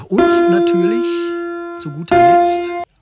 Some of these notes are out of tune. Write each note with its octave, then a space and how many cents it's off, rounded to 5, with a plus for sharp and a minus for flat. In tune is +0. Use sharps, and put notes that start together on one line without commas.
F4 -30
F4 -5